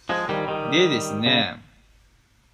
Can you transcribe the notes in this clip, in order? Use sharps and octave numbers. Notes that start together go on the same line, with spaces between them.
F3 G#3
D#3 G3
D#3 G3
C#3